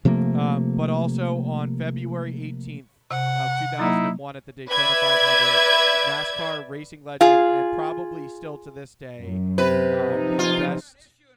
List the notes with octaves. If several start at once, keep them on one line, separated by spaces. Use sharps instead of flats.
C3 F3 A3 A#3
C3 F#5
F#3 A#3 D#4 E4
B4 D5 E5 G#6
F4 G#4
F#2
C3 B4
F3 D#4
F4 D5 G#5